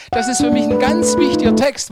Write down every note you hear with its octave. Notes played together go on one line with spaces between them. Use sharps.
F#5
D4
A3
B4
A3
B4
F4
D#4
A3